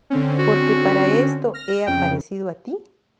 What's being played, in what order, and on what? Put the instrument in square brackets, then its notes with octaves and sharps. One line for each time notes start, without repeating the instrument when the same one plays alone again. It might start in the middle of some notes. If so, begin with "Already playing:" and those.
[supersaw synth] D3 C4 C#4
[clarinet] F#4
[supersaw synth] F6 A#6
[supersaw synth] F2 C#3 [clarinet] G5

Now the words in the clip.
porque para esto he aparecido a ti